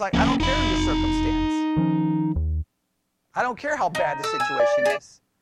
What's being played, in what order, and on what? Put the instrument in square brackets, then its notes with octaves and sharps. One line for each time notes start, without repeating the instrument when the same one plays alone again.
[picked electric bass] D#1 D2 F3 [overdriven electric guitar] A#3 C#4
[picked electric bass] E1 F2 [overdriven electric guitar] D#4 B5
[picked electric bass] D#3 F3 C#4
D#2
[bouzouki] D#4
[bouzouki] A4 [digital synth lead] E6
[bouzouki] G#5
[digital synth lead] D5
[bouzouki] G#4 E5